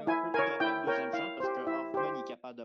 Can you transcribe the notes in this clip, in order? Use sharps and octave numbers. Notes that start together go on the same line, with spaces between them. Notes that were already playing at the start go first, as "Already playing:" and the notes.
E4 G#5
A#4 C#5 G#5
E4 G5
A#4 C#5 G5
E4 F5
G4 C5
E4 E5
G4 C5